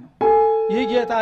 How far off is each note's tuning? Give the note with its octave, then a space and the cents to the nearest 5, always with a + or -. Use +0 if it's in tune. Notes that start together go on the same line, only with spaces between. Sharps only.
A4 +15 G#5 +0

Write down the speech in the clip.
ነው። ይህ ጌታ